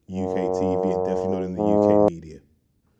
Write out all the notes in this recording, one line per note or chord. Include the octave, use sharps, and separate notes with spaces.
F#2
G#2